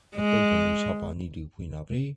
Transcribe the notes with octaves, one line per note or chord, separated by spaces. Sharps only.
G#3